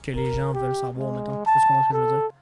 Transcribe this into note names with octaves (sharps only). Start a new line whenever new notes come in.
A#4
G4
G#3
A5
A4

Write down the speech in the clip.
que les gens veulent savoir, mettons. Tu comment ce que je veux dire?